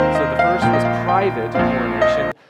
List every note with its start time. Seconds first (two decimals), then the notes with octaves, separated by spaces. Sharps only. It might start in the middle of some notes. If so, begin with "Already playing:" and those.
Already playing: D#2 D#3 C4 A#4 C5 D#5
0.15 D#5
0.39 F5
0.61 A#1 A#2 A#3 G5
0.73 D#5
0.85 F5
1.08 G5
1.55 A#1 A#2 F3 C4 F5
2.01 D#5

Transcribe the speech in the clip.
So the first was private coronation.